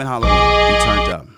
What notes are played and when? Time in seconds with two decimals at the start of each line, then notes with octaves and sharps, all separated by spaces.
0.23 A#1 F3 G#4 D#5 D6